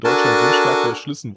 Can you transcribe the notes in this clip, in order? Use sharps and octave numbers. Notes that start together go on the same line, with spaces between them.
D4 F#4 A4 A#4 G#5 A5